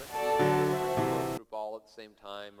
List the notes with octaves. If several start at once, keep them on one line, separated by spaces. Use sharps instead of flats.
F#4 A4 D5 A5
D3 F#3
F#4 C5 E5 A5
C3 E3